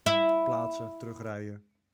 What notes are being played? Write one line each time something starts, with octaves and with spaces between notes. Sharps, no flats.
E4